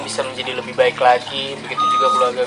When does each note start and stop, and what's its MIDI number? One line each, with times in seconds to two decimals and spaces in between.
1.77 2.25 87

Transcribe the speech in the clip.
bisa menjadi lebih baik lagi begitu juga keluarga